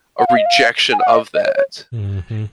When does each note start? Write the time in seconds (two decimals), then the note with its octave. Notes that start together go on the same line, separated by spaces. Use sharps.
0.19 F#5
0.27 F5
0.37 D#5
0.46 F5
0.92 G#5
1.00 F#5
1.07 F5
1.14 D#5
1.35 D#5
1.46 C#5
1.56 C#5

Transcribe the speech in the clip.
a rejection of that Mhm.